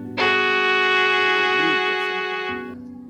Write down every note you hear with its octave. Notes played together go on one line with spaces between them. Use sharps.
F#4 G#4